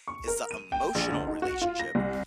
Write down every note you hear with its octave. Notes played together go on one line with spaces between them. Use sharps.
C#6
A#4
D#7
G5
A#1
D2
D#4
F#4
F4
A#6
C2